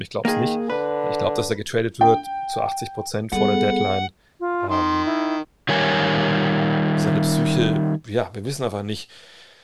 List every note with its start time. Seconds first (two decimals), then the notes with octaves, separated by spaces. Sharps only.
0.25 D#3 A#3 G#4
0.70 D3 B4
2.01 G5
3.32 G3 B3 G#4 A4 F#5
4.40 F4
4.69 D#3 C6
5.06 E4
5.69 D#3 G3 A#4 C#5 G#5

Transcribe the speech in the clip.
Ich glaube es nicht. Ich glaube, dass er getradet wird zu 80 Prozent vor der Deadline. Ähm, seine Psyche, ja, wir wissen einfach nicht.